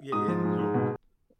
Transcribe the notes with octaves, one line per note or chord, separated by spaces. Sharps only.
G#2 D#6
F3
G#2
G#2
B2